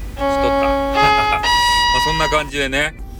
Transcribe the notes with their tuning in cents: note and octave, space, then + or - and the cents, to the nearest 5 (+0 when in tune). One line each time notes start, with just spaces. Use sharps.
C#4 -5
G#4 +25
B5 -40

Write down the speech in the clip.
知っとった？まあそんな感じでね、